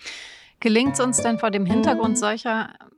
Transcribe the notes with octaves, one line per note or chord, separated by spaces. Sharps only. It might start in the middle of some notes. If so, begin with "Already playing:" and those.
C#3
D5
A3
E4
B3